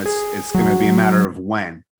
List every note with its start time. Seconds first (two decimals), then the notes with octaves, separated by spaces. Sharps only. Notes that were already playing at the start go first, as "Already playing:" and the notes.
0.06 G#4
0.55 F#3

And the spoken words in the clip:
It's it's going to be a matter of when.